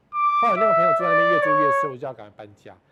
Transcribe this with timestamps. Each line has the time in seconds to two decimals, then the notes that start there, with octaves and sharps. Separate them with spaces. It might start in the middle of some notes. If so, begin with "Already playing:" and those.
0.14 D6
0.56 E5
1.00 D5
1.42 C#5